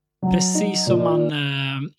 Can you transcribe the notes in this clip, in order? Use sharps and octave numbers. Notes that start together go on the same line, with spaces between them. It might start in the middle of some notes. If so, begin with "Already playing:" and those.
F#3
D#4
A#2